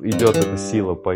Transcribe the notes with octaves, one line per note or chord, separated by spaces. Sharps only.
F2
A2
D3
E3
G2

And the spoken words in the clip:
идет эта сила по